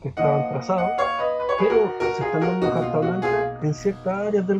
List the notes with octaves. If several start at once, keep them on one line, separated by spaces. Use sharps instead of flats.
F3 A#3 D#4 D#5 F#5
D#5 F#5
C#5 F5
B4 D#5
B4
C#5
G#4 B4
F#4 A#4
F#4 A#4
F4 G#4
F#4 A#4
B2 A#3 D#4 F#4
F4
F#4
F4 G#4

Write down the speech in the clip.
que estaban trazados, pero se están dando carta blanca en ciertas áreas del